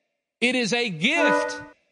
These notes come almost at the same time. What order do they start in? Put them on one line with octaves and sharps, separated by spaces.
D4 B4 D#5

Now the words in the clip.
It is a gift